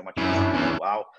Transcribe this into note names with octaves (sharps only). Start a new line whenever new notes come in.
F#2 E4
C#4
D4
E2 C#4